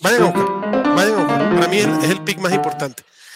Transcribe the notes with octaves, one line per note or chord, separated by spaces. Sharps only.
F3
G3
G#3
C4
D4
D4
A#3
G#3
F3
D#3
D3